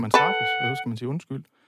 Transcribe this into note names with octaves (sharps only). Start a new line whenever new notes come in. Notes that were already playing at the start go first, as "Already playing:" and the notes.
A4 B4 F#5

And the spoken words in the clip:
man straffes, og så skal man sige undskyld,